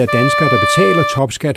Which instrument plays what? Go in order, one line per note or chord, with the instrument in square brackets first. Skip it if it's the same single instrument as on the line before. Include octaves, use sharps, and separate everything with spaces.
[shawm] D5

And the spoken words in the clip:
af danskere, der betaler topskat,